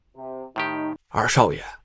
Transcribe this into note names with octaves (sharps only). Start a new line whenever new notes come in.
C3
A2 D#3 D#4 G4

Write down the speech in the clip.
二少爷，